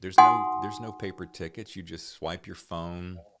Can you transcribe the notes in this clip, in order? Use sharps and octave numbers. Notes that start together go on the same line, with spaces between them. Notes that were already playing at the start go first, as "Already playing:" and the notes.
D#4 F#4 F#5 G#5 C6 D#6